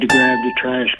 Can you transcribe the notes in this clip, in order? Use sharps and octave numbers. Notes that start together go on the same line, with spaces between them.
A5